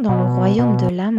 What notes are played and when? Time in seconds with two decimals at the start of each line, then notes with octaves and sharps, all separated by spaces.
0.09 B2
0.59 B2